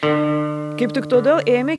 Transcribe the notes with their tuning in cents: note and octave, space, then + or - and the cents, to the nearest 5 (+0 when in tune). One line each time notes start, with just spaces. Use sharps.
D3 +35
D3 -25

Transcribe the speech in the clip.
Kaip tik todėl ėmė